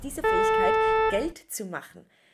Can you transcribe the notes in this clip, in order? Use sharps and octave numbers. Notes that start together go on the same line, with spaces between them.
A4